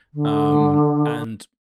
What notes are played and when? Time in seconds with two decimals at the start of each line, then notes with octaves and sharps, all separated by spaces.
0.14 D3